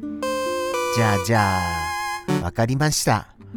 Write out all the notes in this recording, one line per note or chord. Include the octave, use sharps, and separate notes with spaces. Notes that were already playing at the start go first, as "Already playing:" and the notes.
C5
B4 D6
G#5 C6
D3 F#3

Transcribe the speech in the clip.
じゃあじゃあ、わかりました。